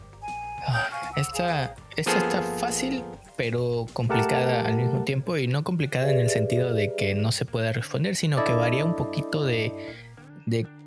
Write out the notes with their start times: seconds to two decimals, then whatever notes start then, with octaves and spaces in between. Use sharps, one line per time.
0.23 G#5
0.73 C#5 G5 D#6 G6
0.91 F5 G#5 C#6 F6
1.12 F#5 D6 E6
1.33 G#4 F5
2.06 F3 A#3 B3 G#4 A4 C5
4.09 A3 G4 A#4 F#5 A5
6.02 G4 G#4 B4 D5 E5
8.37 D4 E4 A4 D5 D#5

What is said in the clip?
Ah, esta, esta está fácil, pero complicada al mismo tiempo y no complicada en el sentido de que no se pueda responder, sino que varía un poquito de, de